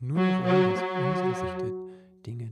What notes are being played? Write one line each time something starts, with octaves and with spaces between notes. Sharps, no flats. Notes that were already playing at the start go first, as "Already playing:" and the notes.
F#3
F#3
F#3